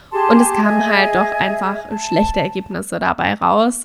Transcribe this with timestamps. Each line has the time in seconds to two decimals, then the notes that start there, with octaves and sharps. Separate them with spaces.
0.12 G4 G#4 A5 C6
0.62 G#4 D#5 E5
1.89 A5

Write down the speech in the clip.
und es kamen halt doch einfach schlechte Ergebnisse dabei raus.